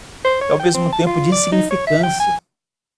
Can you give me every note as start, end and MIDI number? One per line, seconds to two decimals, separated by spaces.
0.25 0.38 72
0.41 0.55 73
0.60 0.70 79
0.74 0.92 60
0.93 1.02 81
1.07 1.30 65
1.32 1.48 74
1.52 1.69 63
1.71 1.84 73
1.87 2.02 76
2.03 2.16 79
2.20 2.35 80